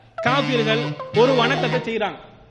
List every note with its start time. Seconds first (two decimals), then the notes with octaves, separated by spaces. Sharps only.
0.18 E5
0.26 D3 D#5
0.41 C5
0.56 C5
0.71 C5
0.85 B4
1.00 C5
1.14 D#3
1.29 A4
1.38 G#4
1.44 G4
1.54 F4
1.58 F#4
1.73 A#4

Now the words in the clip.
காபிர்கள் ஒரு வணக்கத்தை செய்யறாங்க